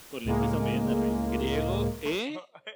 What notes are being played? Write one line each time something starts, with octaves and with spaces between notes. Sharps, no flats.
C#2 A2 G#3 A#3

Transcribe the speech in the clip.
con lentes a media nariz. Griego, ¿eh?